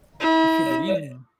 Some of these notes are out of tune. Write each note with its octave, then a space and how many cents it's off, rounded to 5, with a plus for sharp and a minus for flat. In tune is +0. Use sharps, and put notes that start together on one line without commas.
E4 -40